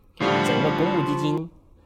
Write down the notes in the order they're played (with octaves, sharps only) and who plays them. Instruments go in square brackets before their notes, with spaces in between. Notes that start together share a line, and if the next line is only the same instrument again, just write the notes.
[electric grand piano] A2 D3 G3 [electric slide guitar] F3 F4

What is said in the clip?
整个公募基金